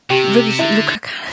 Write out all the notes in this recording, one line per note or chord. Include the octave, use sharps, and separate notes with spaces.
C3 G4 G5
D3 E4 E5